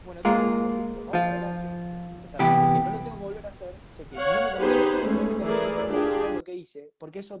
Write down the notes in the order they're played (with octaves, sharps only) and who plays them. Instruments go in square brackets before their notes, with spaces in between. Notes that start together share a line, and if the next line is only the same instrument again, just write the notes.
[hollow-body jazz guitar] G#3 A#3 F4
F3 F4
C3 E3 B3 G4
[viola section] C#5 F5 F#5
B3 D#4 G4 G#4 B4 C5
G#3 A3 C#4
E3 A3 E4 G#4 A#4 D5
D4 F4 G4 G#4